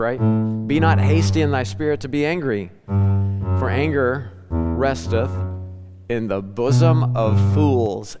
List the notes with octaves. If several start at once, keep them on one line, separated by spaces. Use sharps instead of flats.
A2
G2
G2
F#2
E2
F#2
B2
G2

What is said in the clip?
right? Be not hasty in thy spirit to be angry. For anger resteth in the bosom of fools.